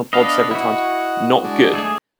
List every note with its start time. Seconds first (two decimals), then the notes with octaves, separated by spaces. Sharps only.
0.13 B3 D4 B4 D#5 F5
0.51 E4 F#4 D#5 F#5
1.44 G#3 D4
1.73 A3 G#4